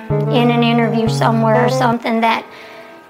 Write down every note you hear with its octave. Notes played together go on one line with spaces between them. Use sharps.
D3 G#3
A3
A#3
C#3
B3
C4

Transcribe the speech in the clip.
in an interview somewhere or something that